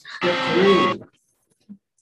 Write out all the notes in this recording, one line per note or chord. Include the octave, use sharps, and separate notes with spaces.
C4 D4
G4 C#5